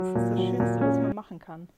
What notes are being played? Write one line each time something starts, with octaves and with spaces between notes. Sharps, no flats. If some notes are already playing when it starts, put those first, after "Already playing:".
Already playing: F#3
A#2
F#3
A#2
C#4